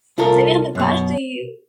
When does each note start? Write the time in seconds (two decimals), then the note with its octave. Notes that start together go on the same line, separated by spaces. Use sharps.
0.18 C2 F4 A4 A#4
0.75 F#2 B2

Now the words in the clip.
наверное, каждый